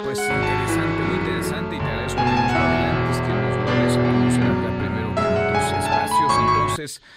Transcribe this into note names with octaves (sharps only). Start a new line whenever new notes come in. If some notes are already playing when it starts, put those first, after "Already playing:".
Already playing: G#3
F#5
G#1
A5
E3
F#2
A3
F#1
B2 G#5
A5
G#5
F#5
E2 E5
E1
E1
B2 D5
E2
F#2
F#2
G#3 E5
F#5
D3 G#5
G#5
A5
A3 G#5
B5
G#1 C#6
C#6